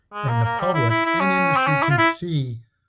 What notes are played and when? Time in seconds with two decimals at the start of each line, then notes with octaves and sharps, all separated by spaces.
0.13 G#3
0.28 A#3
0.43 A#3
0.59 G3
0.74 E4
0.90 E4
1.05 E4
1.20 C#4
1.56 C4
1.67 C#4
1.82 E4
1.90 F4
1.98 E4